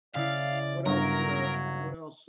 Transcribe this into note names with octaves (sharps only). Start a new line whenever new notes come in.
C#3 E4 D5 F5
G1 F#3 A#4